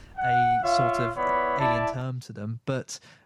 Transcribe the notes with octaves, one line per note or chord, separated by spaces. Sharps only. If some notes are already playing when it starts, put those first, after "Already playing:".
F#5
F4 C#5 E5 F5
B3 E4 C#5 D5 B5
E4 D5 A5